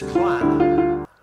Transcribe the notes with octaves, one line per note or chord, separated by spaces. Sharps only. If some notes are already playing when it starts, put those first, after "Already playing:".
Already playing: D2 C3 G3
F4
D2 D3 G3 E4
F4
F4